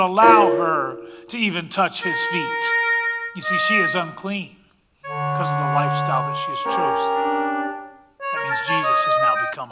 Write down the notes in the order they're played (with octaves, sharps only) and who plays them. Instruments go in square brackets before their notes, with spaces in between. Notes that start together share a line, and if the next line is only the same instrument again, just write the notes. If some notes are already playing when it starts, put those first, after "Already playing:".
[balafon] E4 F4 A#4 C#5 E5
[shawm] A#4
D#5
[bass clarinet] D3 [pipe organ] C#5
[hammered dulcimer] C#4 G4 [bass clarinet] A#4
[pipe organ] D4
[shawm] C#5
A#4
A5
C#5
D#5
D#5
D#5
G5